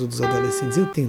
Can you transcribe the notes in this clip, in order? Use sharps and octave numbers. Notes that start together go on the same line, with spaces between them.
G4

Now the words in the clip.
ou dos adolescentes. Eu tenho